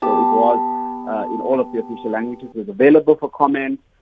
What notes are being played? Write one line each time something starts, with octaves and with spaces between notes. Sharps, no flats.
B3 G4 A5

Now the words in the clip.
So it was uh, in all of the official languages, it was available for comment.